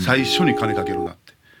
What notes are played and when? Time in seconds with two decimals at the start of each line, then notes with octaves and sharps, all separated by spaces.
0.16 D4 F4 G#4 G5